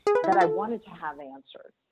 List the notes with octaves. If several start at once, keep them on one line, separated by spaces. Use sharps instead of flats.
G#4
B4
E4
F4
A4